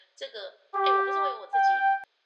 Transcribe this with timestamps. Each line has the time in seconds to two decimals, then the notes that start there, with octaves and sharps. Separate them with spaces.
0.74 G4
1.54 G5